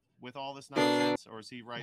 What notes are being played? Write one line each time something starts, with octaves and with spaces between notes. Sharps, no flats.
B2 D4 A4 A#4 C7